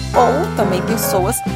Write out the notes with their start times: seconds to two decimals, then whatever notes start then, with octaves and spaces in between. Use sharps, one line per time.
0.14 E2 A4
0.61 C#3 G#3 C4
1.03 C#5